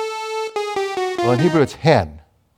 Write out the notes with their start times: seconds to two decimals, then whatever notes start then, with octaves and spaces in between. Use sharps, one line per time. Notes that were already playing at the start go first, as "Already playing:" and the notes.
Already playing: A4
0.56 G#4
0.76 G4
0.97 F#4
1.18 F4
1.39 D#4